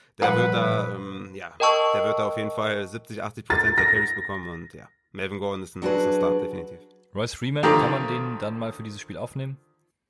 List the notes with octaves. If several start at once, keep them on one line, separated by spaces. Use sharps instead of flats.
A#2 F3 G3 F4 B4 F5 F#5
A#4 D#5 G5 A5 C#6 E6
A6
A#6
F#3 D4 F#4 G#4 B4
D3 D#3 F3 A3 G4 A#5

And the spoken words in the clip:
der wird da, ähm, ja, der wird da auf jeden Fall 70, 80 Prozent der Carries bekommen und ja, Melvin Gordon ist ein, ist ein Start, definitiv. Royce Freeman, kann man den dann mal für dieses Spiel aufnehmen?